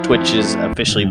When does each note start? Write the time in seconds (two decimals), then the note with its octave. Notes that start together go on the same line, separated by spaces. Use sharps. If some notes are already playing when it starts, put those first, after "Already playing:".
Already playing: F3 E4
0.15 F2
0.38 A3